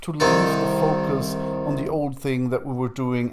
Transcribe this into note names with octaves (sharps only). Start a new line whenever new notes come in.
C2 D#3 A4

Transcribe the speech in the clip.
to leave the focus on the old thing that we were doing.